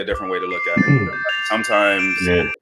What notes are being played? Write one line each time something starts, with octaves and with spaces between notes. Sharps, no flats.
D6
C7
A6
G6
F7
E7
D7
E7